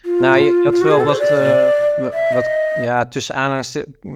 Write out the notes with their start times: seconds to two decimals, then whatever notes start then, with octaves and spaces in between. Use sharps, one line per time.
0.05 F4
0.72 F4
0.81 F#4
0.90 G#4
1.00 A4
1.09 C5
1.19 D5
2.13 E5
2.33 D#5